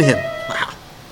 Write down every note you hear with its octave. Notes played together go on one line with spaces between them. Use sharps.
D#5
E5
E5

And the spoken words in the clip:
him. Wow.